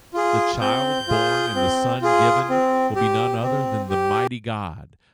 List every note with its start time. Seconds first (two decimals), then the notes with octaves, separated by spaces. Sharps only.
0.14 F4 G#4
0.61 C4 G6
1.08 F4 G#4
1.55 C4
2.02 F4 G#4
2.49 C4
2.96 G4
3.43 C4
3.89 G4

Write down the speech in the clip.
The child born and the son given will be none other than the mighty God,